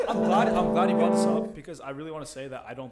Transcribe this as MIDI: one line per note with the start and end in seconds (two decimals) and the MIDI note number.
0.16 1.55 52
0.16 1.55 55
0.16 1.55 57